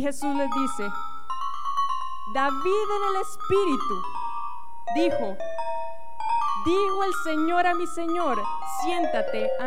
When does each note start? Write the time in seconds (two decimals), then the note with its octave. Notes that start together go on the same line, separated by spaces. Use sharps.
0.22 G#5
0.35 A#5
0.52 D#6
0.58 E6
0.70 E6
0.82 F6
0.95 E6
1.30 C6
1.41 C#6
1.54 D6
1.65 C#6
1.77 C#6
1.89 C6
2.01 C6
2.37 C#6
2.49 E6
2.61 C#6
2.72 D6
2.84 D#6
2.96 D6
3.04 E6
3.08 D#6
3.40 D#6
3.44 E6
3.56 C6
3.72 D#6
3.80 D6
3.91 C#6
4.04 B5
4.15 A#5
4.87 F5
4.98 C#5
5.11 D5
5.40 E5
5.58 A#5
6.20 A5
6.29 A#5
6.41 D6
6.48 C#6
6.65 D6
6.77 D6
6.89 D6
7.01 D#6
7.14 F6
7.26 F6
7.38 E6
7.73 D#6
8.09 D#6
8.20 C#6
8.33 C6
8.44 A#5
8.62 G5
8.79 F#5
8.92 F5
9.04 D#5
9.16 C#5
9.28 C5
9.39 C5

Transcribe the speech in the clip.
Jesús les dice, David en el Espíritu dijo, dijo el Señor a mi Señor, siéntate a